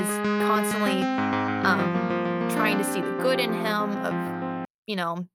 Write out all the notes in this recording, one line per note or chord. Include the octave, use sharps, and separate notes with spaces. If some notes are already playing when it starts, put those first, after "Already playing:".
Already playing: G#3
G#4
G#3
G#4
G#4
G#3
C4
C4
G#2
G#2
G#2
G3
F3
A#3
F3
F3
A#3
D4
C4
G4
G4
F3
G4
F3
G#3
C4
C4
F3
G#2
C4